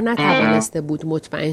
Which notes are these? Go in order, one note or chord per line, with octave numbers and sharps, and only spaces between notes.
D3
C4
A2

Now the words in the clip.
نتوانسته بود مطمئن